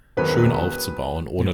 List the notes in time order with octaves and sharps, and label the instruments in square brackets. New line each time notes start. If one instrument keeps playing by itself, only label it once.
[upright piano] E1 E2 D#3 F#3 B3 B4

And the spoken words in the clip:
schön aufzubauen, ohne ja.